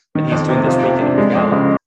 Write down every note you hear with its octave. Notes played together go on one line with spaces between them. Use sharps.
D#3
F2
C3
F3
C3
D4
G#3
F2
C#3